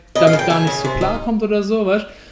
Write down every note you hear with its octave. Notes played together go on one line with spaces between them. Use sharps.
C#3 D#5
F5
C#3
G5
C#3 G#5
C#3
C3
D#4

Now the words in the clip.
damit gar nicht so klarkommt oder so, weißt